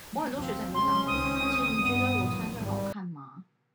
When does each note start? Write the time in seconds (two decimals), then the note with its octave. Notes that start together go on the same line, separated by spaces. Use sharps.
0.37 D#2 F3 C4
0.74 C3 G#3 C#4 C6
1.07 C#2 D#3 C4 D#6
1.76 G2 B3
2.14 A#1 D#3 F#3
2.57 G#1 G3